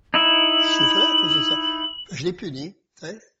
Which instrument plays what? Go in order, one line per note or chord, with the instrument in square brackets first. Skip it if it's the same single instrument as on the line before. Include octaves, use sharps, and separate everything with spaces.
[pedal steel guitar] D#4 E4 E5 [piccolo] F#7